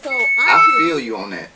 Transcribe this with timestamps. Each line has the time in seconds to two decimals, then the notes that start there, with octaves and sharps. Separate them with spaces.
0.10 C#7
0.54 E6